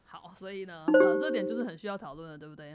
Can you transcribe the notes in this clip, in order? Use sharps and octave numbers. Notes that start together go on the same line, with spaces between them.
D#4
C5
G4